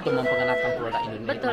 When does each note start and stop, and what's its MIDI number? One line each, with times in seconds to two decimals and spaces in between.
0.05 0.21 70
0.05 0.21 71
0.23 0.75 71
0.23 0.72 76
0.91 1.02 82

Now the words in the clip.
untuk memperkenalkan produk Indonesia Betul.